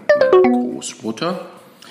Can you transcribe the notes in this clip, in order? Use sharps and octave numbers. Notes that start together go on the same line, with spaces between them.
D5
C5
F#4
B3